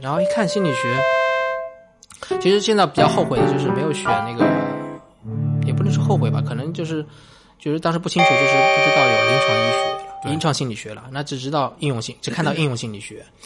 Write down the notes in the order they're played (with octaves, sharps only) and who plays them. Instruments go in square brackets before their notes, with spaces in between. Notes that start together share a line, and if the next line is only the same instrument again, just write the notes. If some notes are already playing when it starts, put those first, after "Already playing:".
[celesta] D5
[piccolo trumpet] C5
[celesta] E5
[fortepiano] F#4
A1 C3 F#4 F5
C#3 F#3 D4 G4 A4
F#3 G3
F5 G5 B5 D6 F6
D3 E3 G#3 C4 D#4 E4
[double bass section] A2 D3
[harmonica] G4 C#5 [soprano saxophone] D#5 [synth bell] G5 [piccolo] D7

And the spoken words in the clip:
然后一看心理学，其实现在比较后悔的就是没有选那个，也不能说后悔吧，可能就是。就是当时不清楚，就是不知道有临床医学了，临床心理学了，那只知道应用性，只看到应用心理学。